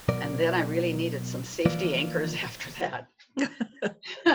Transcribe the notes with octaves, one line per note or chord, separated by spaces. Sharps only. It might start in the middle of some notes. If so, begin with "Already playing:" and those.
B2 F#3 A#4 D5
E3 F3 A#3 F4 B4 D5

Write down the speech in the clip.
and then I really needed some safety anchors after that.